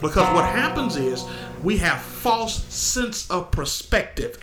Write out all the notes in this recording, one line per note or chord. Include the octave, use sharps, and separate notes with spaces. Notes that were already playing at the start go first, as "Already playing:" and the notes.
B2 F3 F#3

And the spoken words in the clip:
Because what happens is we have false sense of perspective.